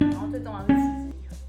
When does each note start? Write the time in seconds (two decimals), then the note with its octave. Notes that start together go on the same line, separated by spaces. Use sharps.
0.01 D4
0.69 C#4